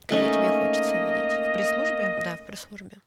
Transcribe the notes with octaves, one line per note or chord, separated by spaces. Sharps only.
A3 A#3 C#4 D#4 D#5